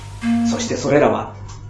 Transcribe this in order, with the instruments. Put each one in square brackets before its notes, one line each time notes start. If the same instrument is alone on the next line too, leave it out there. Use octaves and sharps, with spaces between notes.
[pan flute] A#3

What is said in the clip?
そしてそれらは、